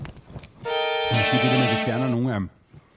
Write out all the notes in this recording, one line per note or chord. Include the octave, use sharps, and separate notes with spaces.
A4 A#4 D#5 G5 A6
D3 A3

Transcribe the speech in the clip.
Og måske det der med, at det fjerner nogle af,